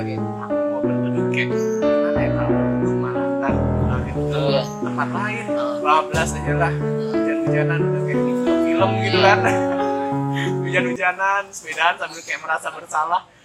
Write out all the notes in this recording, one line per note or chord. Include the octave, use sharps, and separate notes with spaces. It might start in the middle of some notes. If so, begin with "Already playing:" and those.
Already playing: A2
G#3
D4
B2
F#3
A3
D4
B1
B2
F#3
C#4
E1
D2
D3
G#3
B2
G#3
D4
F#4
D2
D3
A3
E4
D3
F#3
B3
E4
A2
F#3
C#4
G#4
C#3
F#3
B3